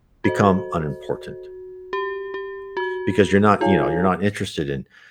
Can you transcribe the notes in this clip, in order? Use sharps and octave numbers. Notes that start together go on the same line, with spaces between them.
F#4 A4 C5 D#5
G4
G4
F#4
D#4 F4 G#4 C#5 F5 G#5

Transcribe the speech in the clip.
become unimportant because you're not, you know, you're not interested in